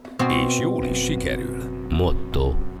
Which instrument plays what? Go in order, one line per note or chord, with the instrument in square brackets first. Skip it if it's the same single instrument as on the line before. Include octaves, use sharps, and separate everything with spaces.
[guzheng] B2 B3 C4